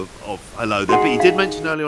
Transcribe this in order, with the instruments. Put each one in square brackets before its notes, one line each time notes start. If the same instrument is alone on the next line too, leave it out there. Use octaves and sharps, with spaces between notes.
[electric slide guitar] D#4 G#4 [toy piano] F#4 F#5
[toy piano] F5